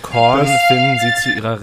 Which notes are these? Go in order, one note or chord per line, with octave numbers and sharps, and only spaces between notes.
F5
F5
A6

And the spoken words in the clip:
Korn das finden Sie zu Ihrer